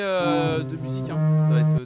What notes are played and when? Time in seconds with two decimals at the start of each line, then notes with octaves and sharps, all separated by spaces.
0.20 D3
0.50 C3
0.80 C3
1.09 D#3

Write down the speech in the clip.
euh, de musique, Ça va être euh,